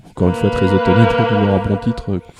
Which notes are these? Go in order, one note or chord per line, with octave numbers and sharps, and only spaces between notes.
A#3 B4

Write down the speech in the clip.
Encore une fois, très étonné de, voir un bon titre,